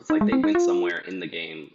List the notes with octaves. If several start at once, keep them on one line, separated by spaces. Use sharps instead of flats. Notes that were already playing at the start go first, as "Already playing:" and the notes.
D#4
G#3
C4
D#4
F4